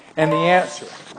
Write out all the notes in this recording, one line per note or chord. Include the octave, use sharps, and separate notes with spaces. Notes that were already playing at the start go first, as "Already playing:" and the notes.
D5 A5 C6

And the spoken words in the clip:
And the answer,